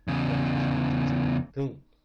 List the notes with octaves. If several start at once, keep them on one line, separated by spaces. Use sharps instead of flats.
E2 C#3